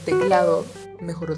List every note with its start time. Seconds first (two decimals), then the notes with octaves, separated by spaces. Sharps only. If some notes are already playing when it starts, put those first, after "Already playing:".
0.11 F#4
0.21 B4
0.31 D5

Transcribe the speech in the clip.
teclado, mejor